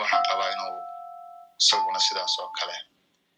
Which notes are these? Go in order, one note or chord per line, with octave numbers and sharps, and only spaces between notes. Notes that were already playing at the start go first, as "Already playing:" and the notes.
F5 F#5 E6
A5